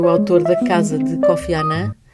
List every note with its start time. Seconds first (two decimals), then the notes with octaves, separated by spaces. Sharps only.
0.03 C#5
0.18 G#3
0.34 F4
0.45 E5
0.61 B3
0.73 G#3
0.91 C4
1.23 D5
1.41 C#2
1.59 D#6
1.75 G#2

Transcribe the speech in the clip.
o autor da Casa de Kofi Annan.